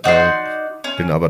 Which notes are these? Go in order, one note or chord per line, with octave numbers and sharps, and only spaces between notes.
D#4 F#4 D5 C6
C#4